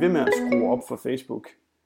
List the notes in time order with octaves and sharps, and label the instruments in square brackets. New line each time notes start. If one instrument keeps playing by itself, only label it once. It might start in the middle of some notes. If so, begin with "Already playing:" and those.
Already playing: [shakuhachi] B3
[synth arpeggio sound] G#4
[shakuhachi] B3 [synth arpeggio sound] B4
[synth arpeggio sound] C#5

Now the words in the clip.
ved med at skrue op for Facebook.